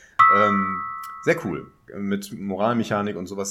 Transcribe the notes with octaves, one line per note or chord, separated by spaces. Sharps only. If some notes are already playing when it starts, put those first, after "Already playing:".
C#6 D#6 E6 B6